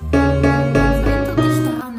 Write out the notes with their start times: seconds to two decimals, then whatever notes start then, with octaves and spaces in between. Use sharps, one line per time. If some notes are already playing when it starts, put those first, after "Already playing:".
Already playing: D#2
0.13 C#3 C#4
0.43 A#3 C#4
0.75 G#1 C#4
1.06 G#2 C#4
1.37 B2 D#4